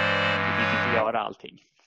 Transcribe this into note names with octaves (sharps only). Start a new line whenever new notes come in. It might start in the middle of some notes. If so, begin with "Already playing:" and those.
Already playing: G2 E3 G#3 C5 D5
B4 C#5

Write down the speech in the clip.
Mm. Så vi fick inte göra allting.